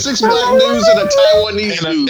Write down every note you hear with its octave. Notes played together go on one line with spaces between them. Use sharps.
A4
A#4
B4
C5
C#5
D5
E5
D5
C#5
D#5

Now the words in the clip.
six black dudes and a Taiwanese and a, dude.